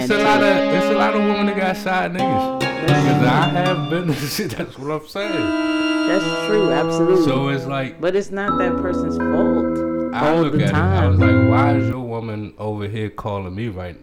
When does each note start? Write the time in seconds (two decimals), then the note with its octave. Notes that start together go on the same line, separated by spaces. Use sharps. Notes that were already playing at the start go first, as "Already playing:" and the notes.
0.11 G#3 C#4
2.19 C4
2.61 A#4 C#5 G#5
2.88 D3 F#3 C#4
3.42 F5
3.66 D6
5.22 D#4 E4 F6
6.20 E3
8.48 E2 B3 C#4 B4 E6
9.20 B3 E4 C5
10.56 C#3 E3 F#3
10.74 F#2
11.18 A2 C4 E4 C5 F6 C7